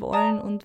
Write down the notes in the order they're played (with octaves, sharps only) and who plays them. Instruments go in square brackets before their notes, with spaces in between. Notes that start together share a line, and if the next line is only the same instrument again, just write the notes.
[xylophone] D5 A5 D#6 [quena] A#5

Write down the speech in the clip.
wollen und